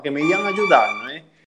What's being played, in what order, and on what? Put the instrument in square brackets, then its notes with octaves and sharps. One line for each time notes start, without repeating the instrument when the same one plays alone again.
[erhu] D6
D6